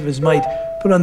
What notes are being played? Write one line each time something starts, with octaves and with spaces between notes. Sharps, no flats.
B4
G5
E5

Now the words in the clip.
of his might. Put on